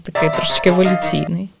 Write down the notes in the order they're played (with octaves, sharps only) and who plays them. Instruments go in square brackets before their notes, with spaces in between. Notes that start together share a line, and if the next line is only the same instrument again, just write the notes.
[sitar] C3 [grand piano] D5 E5
[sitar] B2
C3
C#3
[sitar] D3 [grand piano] D#5 F5
[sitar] D#3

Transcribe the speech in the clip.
такий трошечки еволюційний.